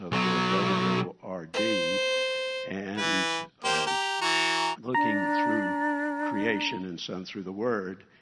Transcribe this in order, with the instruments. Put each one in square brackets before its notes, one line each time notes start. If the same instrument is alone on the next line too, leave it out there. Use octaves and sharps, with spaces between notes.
[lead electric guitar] B1 F#3
[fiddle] C5
[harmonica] E3 B4
A#3 G4 C5
G4 A#5
E3 F#4 A#5
[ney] D4 [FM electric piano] A#5